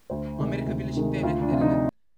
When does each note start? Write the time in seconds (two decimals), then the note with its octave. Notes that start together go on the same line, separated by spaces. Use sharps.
0.10 D2 C5
0.39 C3 D#3 G#3
0.67 D2
0.94 C3 D#3 G#3
1.23 D2 F4
1.41 D4
1.51 C3 F3 C4 F4
1.61 D#4